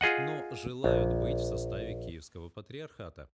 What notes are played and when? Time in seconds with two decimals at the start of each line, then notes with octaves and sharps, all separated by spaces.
0.01 F4 G#4 D#5 F#5
0.84 A#1